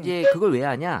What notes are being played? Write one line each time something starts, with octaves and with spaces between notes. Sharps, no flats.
C#5